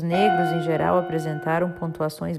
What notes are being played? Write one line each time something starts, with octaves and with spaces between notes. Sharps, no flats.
F4 F#5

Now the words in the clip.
negros em geral apresentaram pontuações